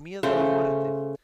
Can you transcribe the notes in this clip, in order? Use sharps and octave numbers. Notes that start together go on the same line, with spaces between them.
C#3 A3 C5